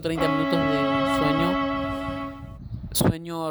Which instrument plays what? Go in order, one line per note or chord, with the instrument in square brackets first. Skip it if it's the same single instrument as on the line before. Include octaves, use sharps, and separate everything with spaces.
[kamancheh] C#4 E5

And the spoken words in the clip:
30 minutos de sueño sueño